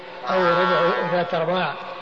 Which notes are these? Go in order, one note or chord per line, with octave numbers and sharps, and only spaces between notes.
B2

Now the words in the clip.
أو ربع وثلاث أرباع